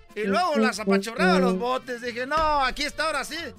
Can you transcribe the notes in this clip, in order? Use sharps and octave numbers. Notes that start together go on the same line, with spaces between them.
G3
A3
G3
F#3